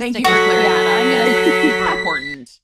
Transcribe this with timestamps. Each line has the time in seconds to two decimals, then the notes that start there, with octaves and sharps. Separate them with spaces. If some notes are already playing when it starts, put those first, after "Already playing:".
0.25 F#3 F#4 A4 B6